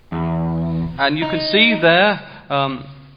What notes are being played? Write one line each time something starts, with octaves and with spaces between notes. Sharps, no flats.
E2
D#4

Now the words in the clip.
And you can see there um,